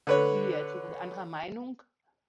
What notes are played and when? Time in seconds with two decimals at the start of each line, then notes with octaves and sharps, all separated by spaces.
0.07 D3 B4 C#5